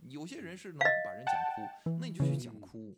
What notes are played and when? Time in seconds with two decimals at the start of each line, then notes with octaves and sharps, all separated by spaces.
0.81 D#5 F5
1.27 F#5 G5 A5
1.86 E3
2.20 C#3 E3